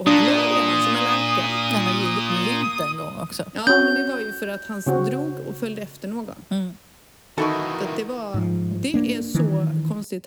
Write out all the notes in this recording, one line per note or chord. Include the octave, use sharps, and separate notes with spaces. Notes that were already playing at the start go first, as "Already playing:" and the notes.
A#2 D4 D#6
C#4 F#4 G6
C#3 C4 F#4
D#3 E3 A#3 D#4 E4 F#4 A4 C#6
G#2 F3
A#3 D4
D#3 E3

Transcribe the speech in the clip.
Och glad är han som en lärka. Han har ju rymt en gång också. Ja, men det var ju för att han drog och följde efter någon. Mm. Så att det var, det är så konstigt.